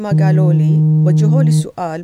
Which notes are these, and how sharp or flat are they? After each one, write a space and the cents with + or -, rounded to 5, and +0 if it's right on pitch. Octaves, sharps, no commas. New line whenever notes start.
D#3 -10